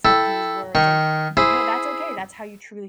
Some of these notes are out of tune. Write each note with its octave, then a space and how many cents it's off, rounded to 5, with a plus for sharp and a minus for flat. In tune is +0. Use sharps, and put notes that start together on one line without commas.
E4 +0 A4 +0 G5 -5
D#3 +0 G5 -15 C#6 -15
E4 +0 G#4 +0 C5 +0